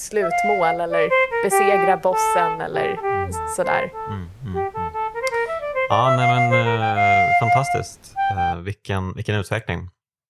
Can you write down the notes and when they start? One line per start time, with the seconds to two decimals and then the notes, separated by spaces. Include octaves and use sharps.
0.21 E5
0.30 F5
0.90 D5
1.10 C5
1.31 A#4
1.50 G4
2.10 A4
2.72 G4
2.96 A4
3.02 G4
3.32 A4
3.63 C5
3.92 A4
4.53 G4
4.73 A4
4.93 A4
5.14 A#4
5.22 C5
5.31 A#4
5.47 E5
5.61 D5
5.74 C5
5.89 D5
6.04 E5
6.20 F5
6.35 F5
6.50 C5
6.64 A#4
6.80 G5
6.95 F5
8.16 G5
8.36 G5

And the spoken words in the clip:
slutmål eller besegra bossen eller mm. sådär. Mm, mm, mm. ja, nej men eh, fantastiskt. Eh, vilken, vilken utveckling.